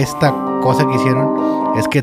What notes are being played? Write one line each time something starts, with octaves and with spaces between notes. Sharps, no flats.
D3 C6
G3 C4
D3 A#5
G3 C4 C6
D#3
G#3 D4
D#3 A#5
G#3 D4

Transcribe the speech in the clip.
esta cosa que hicieron, es que